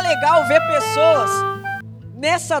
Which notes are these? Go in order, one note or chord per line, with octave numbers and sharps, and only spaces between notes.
F#5
F5
E5
A4
G4
G5